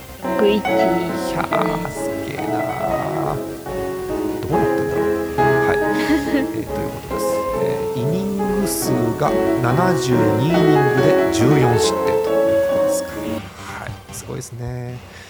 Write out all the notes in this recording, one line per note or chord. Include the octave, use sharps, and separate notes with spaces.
F#3 C4 E4
F#3 A3 C#4 E4 F#5
E5
F#3 C4 E4
D#3 A3 D#4 E5
A2 G#3 C#4 E4
C#3 E3 A3 D#4 F#5
E5
E5
F#5
C#3 F#3 C#4 E4 E5
D#5
F#4
E4
C#3 G#3 C4 E4
C#3 F#3 C#4 F#4
A2 G#3 D#4
C#3 E3 C4 E4 G#4
E3 G#3 C4 E4
C3 E3 G#3 G#4
C#3 G#3 D#4
E3 A3 D#4
C#3 G#3 C#4
E3 G#3 C4 C5
C5
C3 F#3 C#4 A4
C3 F#3 A3
C#3 G#3 C4 G#4
E4
C3 F#3 A3 D#4 F#4
A2 F#3 A3 C#4 E4 F#4
E4
C3 E3 C4 E4 F#4
D#3 F#3 A3 C4
E4
D#3 A3 D#4 F#4
G#4
F#3 C#4 E4 F#4
E4
D#3 A3 D#4 F#4
F#4
G#4
A4
F#3 C#4 E4 C5
A4
E3 A3 C#4 E4 C#5
C#5
F#3 C4 D#4 C#5
A2 G#3 D#4